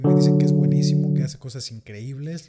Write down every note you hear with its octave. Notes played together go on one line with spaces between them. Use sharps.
D3 F#3